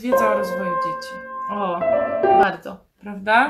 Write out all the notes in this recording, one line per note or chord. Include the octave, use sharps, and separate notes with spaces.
C5
E5
D5
G4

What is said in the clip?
wiedza o rozwoju dzieci. O, bardzo, Prawda?